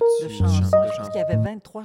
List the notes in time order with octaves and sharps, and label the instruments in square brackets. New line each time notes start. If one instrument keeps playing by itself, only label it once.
[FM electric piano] A#4
F#2
D#5
A2